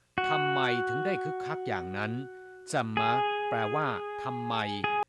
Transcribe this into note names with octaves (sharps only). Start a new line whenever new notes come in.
F#4
G#4
G#4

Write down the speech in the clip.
ทำไมถึงได้คึกคักอย่างนั้นจะมาแปลว่าทำไม